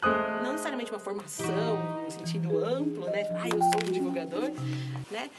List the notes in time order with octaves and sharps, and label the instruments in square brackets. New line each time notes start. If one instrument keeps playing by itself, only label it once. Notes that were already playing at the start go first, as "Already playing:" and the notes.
[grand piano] G#3 A3 C5 D#6 F#6
[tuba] E3 [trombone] D#4 [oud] F#4 G4
[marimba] E3
G#4
D4
D#5
F3
F4
G5
F#4
C#4
D#4
C3